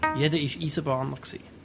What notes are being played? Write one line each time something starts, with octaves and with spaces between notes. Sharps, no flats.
D#4